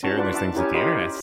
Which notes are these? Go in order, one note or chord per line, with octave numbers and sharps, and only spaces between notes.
C#4 D#4 E4 F#4 A5 C#6
D4 F4 F#4 B4 D5
E5 F#5 A5
C#4 E4 G4 A#4 C#5 G#5
F4 G4 A#4 C#5 D#5 B5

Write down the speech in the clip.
here, and there's things that the internet's